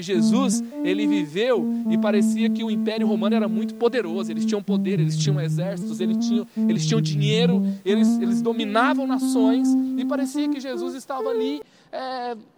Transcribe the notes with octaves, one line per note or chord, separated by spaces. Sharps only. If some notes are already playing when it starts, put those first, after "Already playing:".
A3
G3
A#3
D4
A#3
A3
A3
G3
D#3
D3
D#3
F3
A3
A3
A#3
A3
D#3
D#3
D3
F3
G3
A3
A#3
D4
C4
C4
D4
F4
A4
A#4
A4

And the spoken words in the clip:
Jesus, ele viveu e parecia que o Império Romano era muito poderoso. Eles tinham poder, eles tinham exércitos, eles tinham, eles tinham dinheiro, eles, eles dominavam nações e parecia que Jesus estava ali é,